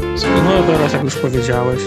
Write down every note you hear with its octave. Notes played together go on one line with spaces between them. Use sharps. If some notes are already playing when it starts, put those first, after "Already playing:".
A#2 C#3 F#3 G#3 F4 C5
A#3 C4 G#4